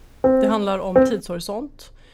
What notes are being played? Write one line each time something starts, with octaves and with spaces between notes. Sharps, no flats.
C4
C4